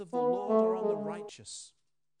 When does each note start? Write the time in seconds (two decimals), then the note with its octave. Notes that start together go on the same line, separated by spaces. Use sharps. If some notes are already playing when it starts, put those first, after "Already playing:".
0.13 B3
0.47 A3
0.82 G#3